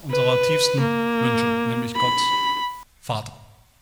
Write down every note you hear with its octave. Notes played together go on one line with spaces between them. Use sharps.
B4
A#3
B5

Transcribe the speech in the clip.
unserer tiefsten Wünsche, nämlich Gott Vater.